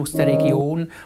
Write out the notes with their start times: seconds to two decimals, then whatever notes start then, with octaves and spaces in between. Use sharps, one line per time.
0.14 D#3 G3 C4 C#4 D#4